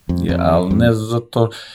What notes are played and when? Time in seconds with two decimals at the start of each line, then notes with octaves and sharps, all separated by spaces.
0.09 F2
0.29 F2
0.71 F2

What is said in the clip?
Je, ali ne zato,